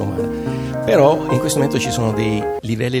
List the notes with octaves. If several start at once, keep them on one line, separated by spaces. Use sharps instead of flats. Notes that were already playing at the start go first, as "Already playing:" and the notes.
Already playing: D#3 C4
A#3
C3
D#4
D#3
C5
A#3
F5
G#4
G#4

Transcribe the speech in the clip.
umana. Però in questo momento ci sono dei livelli